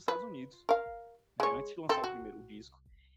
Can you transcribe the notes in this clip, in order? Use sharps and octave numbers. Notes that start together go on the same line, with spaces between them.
B4
A#4 F5
G#3 C#5
C4 A4
F#4